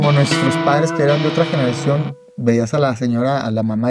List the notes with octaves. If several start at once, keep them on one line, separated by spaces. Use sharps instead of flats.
D3 D#3 E4
E3
C#3 A#4 D#5